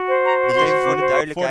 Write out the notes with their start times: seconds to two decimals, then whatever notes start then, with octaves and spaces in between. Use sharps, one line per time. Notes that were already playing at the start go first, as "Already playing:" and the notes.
Already playing: F#4
0.08 C5
0.23 A#5
0.53 F#4 C6
0.83 D6
0.98 C5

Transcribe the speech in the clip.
er is, Even voor de duidelijkheid.